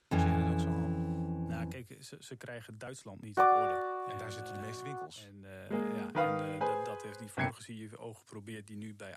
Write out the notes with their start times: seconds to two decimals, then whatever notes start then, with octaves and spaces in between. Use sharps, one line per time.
0.11 F2 E3 C#4
3.37 F#4 D5 D6
5.70 G#3 A#3 G#4
6.15 D#3 B4 F5 D#6
6.61 G#4 B4 C5 G#5
7.37 G1 C3 G5 G#6 C7 C#7